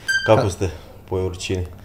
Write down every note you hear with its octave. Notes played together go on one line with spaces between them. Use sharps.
G6